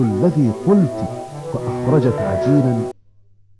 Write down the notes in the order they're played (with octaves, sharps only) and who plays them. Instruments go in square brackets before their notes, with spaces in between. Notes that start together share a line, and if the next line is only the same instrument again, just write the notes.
[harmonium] B2 [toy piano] G5
[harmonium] A2 [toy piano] B4
[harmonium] A2 [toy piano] G4
[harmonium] B2 [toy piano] G4
[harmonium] B2 [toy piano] E5
[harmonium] A2 [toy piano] E5
[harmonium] B2 [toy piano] G5
[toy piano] G5
[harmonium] D3
[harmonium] E3 [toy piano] G5
[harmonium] B2 [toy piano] E4
[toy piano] G5
E4
[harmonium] D3 [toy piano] B4
[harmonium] G3 [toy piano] E5
[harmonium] B2 [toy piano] E5
[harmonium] A2 [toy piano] B4
[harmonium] B2 [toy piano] G5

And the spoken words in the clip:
الذي قلت فأخرجت عجينا.